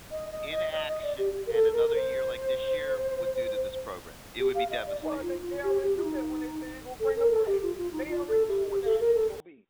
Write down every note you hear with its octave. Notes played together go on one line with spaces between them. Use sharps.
D#5
D#5
D#5
D#5
D#5
D5
G4
A#4
A4
A#4
A#4
C5
G4
F5
D#5
D5
D#4
F4
F4
G4
G4
F4
D#4
A4
A#4
A4
G4
F4
F4
D#4
F4
A4
G4
G4
A4
A#4
A4